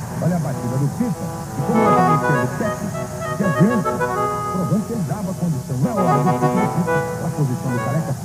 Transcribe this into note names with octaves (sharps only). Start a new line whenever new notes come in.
B2
B2
B2
E3
A2
A2
E3
E3
A2
A2
E3
B2 A4
B2 G#4
F#4
B2 G#4
B2 B4
B2 C#5
B2
B2 D#5
B2
B2 E5
B2
E5
B2 D#5
B2 C#5
B2 D#5
B2 C#5
B2 A4
B2 B4
F#4
B2 G#4
B2
B2
B2
B2
B2
B2
B2
B2
B2
B2
B2
B2 G#4
F#4
B2 G#4
B2 F#4
B2 F#4
A2 A4
E3
E3 B4
A2
E3
E3
E3
A2
B4
A2 C#5
A2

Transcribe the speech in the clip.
Olha a batida do Pita, e como lateral esquerdo Pepe se adianta, provando que ele dava condição na hora do chute do Pita para a posição do Careca.